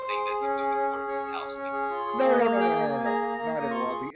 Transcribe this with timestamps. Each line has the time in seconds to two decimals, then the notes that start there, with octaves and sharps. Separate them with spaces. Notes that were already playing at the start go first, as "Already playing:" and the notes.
Already playing: C5
0.09 G#4
0.25 G#4
0.42 C#4
0.59 G#4
0.75 C#4
0.91 G#4
1.07 C#4 C#5
1.24 G#4
1.40 C#4
1.57 C#4
1.73 G#4
1.90 F4
2.07 G#4
2.23 A#3
2.30 D#5
2.40 A#3 F5
2.55 G#4 F5
2.61 G5
2.72 A#3
2.83 G#5
2.89 A#3
3.00 G#5
3.05 G#4 A#5
3.21 A#3
3.38 A#3 A#5
3.54 A#3
3.60 D#6
3.71 F4 C#6
3.88 G#4